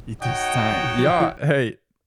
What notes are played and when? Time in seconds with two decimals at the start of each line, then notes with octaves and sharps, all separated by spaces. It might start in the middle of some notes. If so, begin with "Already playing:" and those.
0.21 D#4 F#4 C#5 D#5 F#5 G5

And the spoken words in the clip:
It is time. Ja, hey,